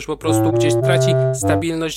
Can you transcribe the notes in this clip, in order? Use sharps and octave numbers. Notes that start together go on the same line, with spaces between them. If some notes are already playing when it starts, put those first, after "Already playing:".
A2
A#2
C3
G2